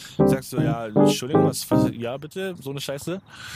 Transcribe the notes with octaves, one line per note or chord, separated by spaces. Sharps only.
D#2 D3 G3 C4 G4
D2 C3 D#3
D3 G3 B3 D4 G#4
G#2 D#3 G#3 C4 G4
D2 C3 G3 C4 D#4